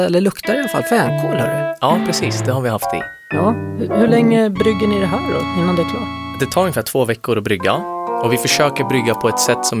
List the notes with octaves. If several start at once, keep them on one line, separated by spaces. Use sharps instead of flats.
E4 G#6
D3
C#3 A3 G4
C2 A2 F3
C#5 F5 G5 B5 C#6
F#6 A#6
G2 D#3 A6 D#7
E4 F4 C#5 D5 E5
C3 D#3 E3 A3 C#4
F2 A#2 C#3 C#4 E5 C#6
C5
F3
A#3
C#3
G3
D4
B3
F#4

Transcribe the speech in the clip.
eller luktar i alla fall, fänkål hörru. Ja, precis, det har vi haft i. Ja, hur, hur länge brygger ni det här då, innan det är klart? Det tar ungefär två veckor att brygga och vi försöker brygga på ett sätt som